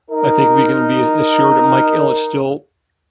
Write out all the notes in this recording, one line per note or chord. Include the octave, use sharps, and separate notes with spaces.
D#4 A#4